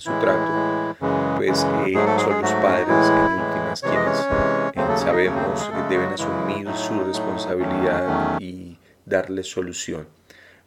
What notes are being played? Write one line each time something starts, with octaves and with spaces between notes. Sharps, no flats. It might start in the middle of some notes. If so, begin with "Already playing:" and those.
A2 E3 G#3 E4
A2 G#3
F#2 C#3 E3 G#3
F#2 C#3 E3 G#3
G#2 F#3 G#3 A3 G#4
A3 A4
G#3 G#4
G#3 G#4
G#2 F#3 A3 F#4
C#4
D#4
A2 E3 G#3 E4
A2 E3 G#3
C3 E3 G#3 C#5
D#5
C#4 C#5
C3 E3 G#3
D#2 C#3 F#3 A3 C4 C5
A3 A4
C#4 C#5
D#4 D#5
D#2 C#3 F#3 A3 C#4 C#5
C4 C5
G#3 G#4
F#2 C#3 G#3 A3 A4
F#3 F#4
F#2 C#3 E3 G#3 E4
A2 F#3 A3 D#4
A2 F#3 A3
E2 D#3 F#3 A3 C#4
E2 D#3 F#3 A3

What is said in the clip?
su trato, pues eh, son los padres en últimas quienes sabemos eh, deben asumir su responsabilidad y darle solución.